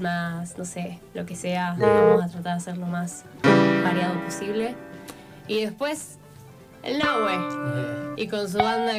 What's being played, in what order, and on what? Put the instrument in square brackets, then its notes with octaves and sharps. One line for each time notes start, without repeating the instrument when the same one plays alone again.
[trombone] G#3 [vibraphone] A4 A#4
[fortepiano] C#3 E3 G3
[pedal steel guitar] D4 C5 D5 E6
F#5 A#5